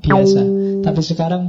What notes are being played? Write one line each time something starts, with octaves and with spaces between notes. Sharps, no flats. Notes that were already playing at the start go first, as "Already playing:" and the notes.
G3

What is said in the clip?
biasa Tapi sekarang